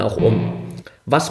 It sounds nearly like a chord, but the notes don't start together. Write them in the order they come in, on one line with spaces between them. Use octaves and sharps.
F3 C#3 A#2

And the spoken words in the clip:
auch um. Was